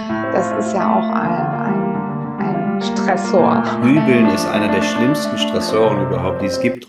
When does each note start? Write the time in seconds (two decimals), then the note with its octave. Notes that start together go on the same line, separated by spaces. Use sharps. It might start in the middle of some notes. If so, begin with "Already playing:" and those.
Already playing: A3
0.09 A2
0.24 C4
0.38 F4
0.51 A3
0.66 F4
0.80 A3
0.95 F4
1.09 A#3
1.24 D3
1.38 F4
1.53 A#3
1.67 G3
1.81 A#3
1.95 D3
2.09 A#3
2.24 D3
2.38 G3
2.53 F4
2.67 G3
2.81 A#3
2.96 G3
3.10 F4
3.24 A#3
3.38 A#2
3.53 A#2
3.67 A3
3.82 A3
3.96 A3
4.11 F3
4.25 D4
4.38 F3
4.54 A3
4.68 D4
4.81 D4
4.96 D4
5.11 A3
5.25 A3
5.40 D4
5.54 F3
5.69 C4
5.83 C3
5.96 C3
6.11 F3
6.25 C4
6.40 C4
6.54 C4